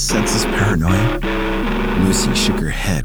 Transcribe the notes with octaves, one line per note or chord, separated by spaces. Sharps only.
F#3 G#3 A3 C4 E4 F4
D#4 F4 B4 C#5
G3 E4 A4 C#5
F#3 G#3 A#3 B3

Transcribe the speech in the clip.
senseless paranoia. Lucy shook her head